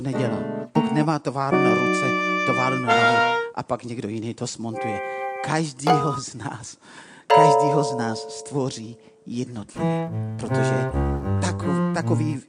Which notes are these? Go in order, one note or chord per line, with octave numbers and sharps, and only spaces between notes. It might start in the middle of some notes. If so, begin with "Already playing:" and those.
B2 D3 G#3 A3
A3 A#3 A4 F#5 G5 A#5
F#3 D#4 F#4 D5
B2 A#4 F5 A#5 F6
G4 C5 G5
A#3 G#4 F#5 B5 D#6
A4 C#5 D5 F5 A#5 B5
E3
A2
C3
C#2
G2
F3
A#2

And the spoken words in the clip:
nedělá. Bůh nemá továrnu na ruce, továrnu na nohy a pak někdo jiný to smontuje. Každýho z nás, každýho z nás stvoří jednotlivě, protože takový, takový,